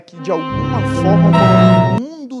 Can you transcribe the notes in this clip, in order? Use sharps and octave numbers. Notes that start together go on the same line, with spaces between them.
C4
C#2 G#2
E3
F1 A#2 F#3 E5 A#5